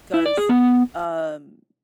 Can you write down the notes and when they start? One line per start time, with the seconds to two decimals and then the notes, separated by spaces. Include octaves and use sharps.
0.14 E4
0.26 D5
0.37 G#4
0.49 B3